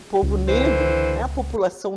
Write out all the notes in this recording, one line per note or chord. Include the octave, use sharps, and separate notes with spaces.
C#2
D3 E3 C5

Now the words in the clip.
povo negro, né, a população